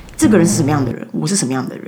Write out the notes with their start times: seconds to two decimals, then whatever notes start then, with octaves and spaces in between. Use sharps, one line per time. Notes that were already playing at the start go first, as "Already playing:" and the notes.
0.24 A#2 G#3
0.52 A#2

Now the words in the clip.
这个人是什么样的人，我是什么样的人。